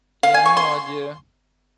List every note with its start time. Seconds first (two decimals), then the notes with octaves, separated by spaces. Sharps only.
0.23 F5
0.34 G#5
0.46 C#6
0.57 C6